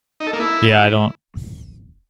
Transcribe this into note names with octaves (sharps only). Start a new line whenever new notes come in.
D#4
A4
A#3
E4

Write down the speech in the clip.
Yeah, I don't.